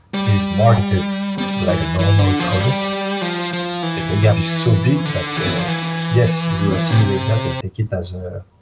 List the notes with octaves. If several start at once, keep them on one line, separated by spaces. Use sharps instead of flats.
G3
G3
E3
E3
D3
F3
G3
F3
F3
E3
D3
E3
F3
E3
C3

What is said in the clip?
is marketed like a normal product, the gap is so big that uh, yes, you assimilate that and take it as a